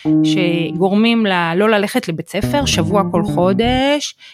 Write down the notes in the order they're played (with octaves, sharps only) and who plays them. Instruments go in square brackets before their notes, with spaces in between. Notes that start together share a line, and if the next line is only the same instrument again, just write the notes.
[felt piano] D#3
[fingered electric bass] B2
D#2
G#2
F3
G#3
D3
B2
D1